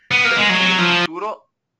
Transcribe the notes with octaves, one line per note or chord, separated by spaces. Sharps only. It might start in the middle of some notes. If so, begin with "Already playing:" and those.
B3
A#3
G#3
F#3
F3